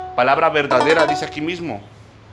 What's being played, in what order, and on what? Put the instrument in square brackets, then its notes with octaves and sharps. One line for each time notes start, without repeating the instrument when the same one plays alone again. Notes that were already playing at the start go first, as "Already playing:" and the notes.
Already playing: [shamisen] F#4
E4
D4
C#4
E4
F#4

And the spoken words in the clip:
Palabra verdadera, dice aquí mismo.